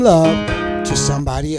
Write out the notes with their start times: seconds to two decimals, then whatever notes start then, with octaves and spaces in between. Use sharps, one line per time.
0.24 G#3 D#4
0.48 F3 D#4
0.90 C#3